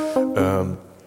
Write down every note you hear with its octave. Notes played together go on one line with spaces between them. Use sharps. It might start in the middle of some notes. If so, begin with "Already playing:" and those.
Already playing: D#4
C4
C#3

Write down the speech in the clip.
eh,